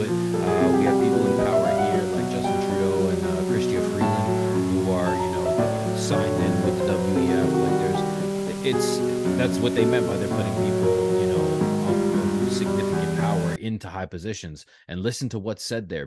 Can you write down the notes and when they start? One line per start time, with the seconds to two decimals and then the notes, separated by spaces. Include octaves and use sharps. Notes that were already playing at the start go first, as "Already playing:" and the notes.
Already playing: A#2
0.08 F3
0.34 G3 A4
0.47 G#4
0.60 C3 G#4
0.74 G4
0.87 G3 G4
0.99 F#4
1.13 A#2 B4
1.26 B4
1.39 G3 D#5
1.52 E5
1.65 G3 F5
1.78 F#5
1.92 F#3
2.17 B2
2.44 G3 G5
2.70 G3
2.96 F#3
3.22 F#3
3.49 B2
3.75 G#3
4.01 A2 A5
4.27 F#3
4.54 F#2
4.80 F#2
5.05 F#3 A5
5.19 A#5
5.32 F#3
5.46 E5
5.58 A2 D5
5.85 F#3
6.11 D3 C#5
6.37 F2 C#5
6.63 F#3 C5
6.80 C5
6.89 F#3
6.99 B4
7.16 C3 A4
7.29 F#4
7.42 D#3 F#4
7.54 F#4
7.68 G3 F#4
7.94 G3 G4
8.20 G3
8.47 G3
8.72 B2 G#4
8.99 B2
9.25 F#2
9.51 F#2
9.78 B2 A4
10.04 B2
10.31 A2
10.57 F#3
10.83 F#3 A#4
11.09 F#3
11.35 D#3
11.61 G#2
11.87 G3 F4
12.13 G2
12.40 B2
12.66 G3
12.92 E2
13.18 E2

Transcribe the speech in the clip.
it. Uh, we have people in power here like Justin Trudeau and uh, Chrystia Freeland who are, you know, signed in with the WEF. Like there's, it's eh, that's what they meant by they're putting people you know of of significant power into high positions and listen to what's said there.